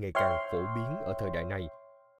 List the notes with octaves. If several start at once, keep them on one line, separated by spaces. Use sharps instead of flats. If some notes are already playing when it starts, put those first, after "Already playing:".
C#5 E5 G5 C6 F6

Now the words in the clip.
ngày càng phổ biến ở thời đại này.